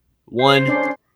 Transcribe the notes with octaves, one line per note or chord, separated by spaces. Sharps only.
C5
C#4 D4 D5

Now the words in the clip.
one,